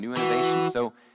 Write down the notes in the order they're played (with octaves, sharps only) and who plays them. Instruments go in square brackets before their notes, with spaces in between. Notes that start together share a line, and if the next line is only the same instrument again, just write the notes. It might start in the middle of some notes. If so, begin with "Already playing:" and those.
[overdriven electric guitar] E3 [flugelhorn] F#4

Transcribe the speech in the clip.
new innovations. So